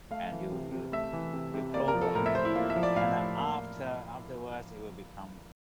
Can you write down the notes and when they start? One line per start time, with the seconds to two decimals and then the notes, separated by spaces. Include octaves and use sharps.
0.11 A3 F5
0.32 E3
0.52 C3
0.72 C3
0.92 A3 E5
1.13 E3
1.33 C3
1.54 C3
1.74 A#3 D5
1.88 A#4
1.95 F3
2.01 A4
2.15 A2 A#4
2.26 E5
2.35 A2 C5
2.45 E4
2.56 A#3 F4
2.70 E5
2.76 F3
2.83 D5
2.96 A2 F5
3.17 A2
3.38 A#3